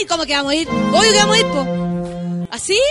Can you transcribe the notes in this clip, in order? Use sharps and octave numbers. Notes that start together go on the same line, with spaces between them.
D#3 G#3 A#3 C5
F3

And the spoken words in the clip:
ir, ¿cómo que vamos a ir? Oye, que vamos a ir, po. ¿Así?